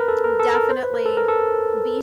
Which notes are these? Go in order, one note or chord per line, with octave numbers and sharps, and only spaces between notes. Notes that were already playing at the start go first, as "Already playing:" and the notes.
Already playing: A#4 B4
A4
A#4
A4
A#4
C5
B4
A#4
A4
A#4
A4